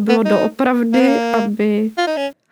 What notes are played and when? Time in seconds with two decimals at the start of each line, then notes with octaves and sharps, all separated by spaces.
0.09 B3
0.25 D#4
0.93 A#3
1.01 B3
1.08 A#3
1.98 F4
2.07 D#4
2.17 C#4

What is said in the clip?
bylo doopravdy, aby